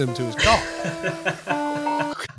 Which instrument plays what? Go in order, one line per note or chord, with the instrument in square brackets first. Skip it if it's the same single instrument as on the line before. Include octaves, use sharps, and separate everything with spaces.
[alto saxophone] F4 [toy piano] C5
[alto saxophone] E4
D4
[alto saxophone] E4 [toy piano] A#4 D5
[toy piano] D5 F5
[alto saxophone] D4 [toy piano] F5 A5
[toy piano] G5 A#5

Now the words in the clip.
them to his cock.